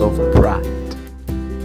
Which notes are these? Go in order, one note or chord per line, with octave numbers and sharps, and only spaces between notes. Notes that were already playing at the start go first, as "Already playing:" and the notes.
Already playing: D2 E3 C5
D2 B4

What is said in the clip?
of pride.